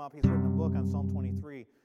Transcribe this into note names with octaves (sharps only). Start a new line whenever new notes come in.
F#2 C3 G3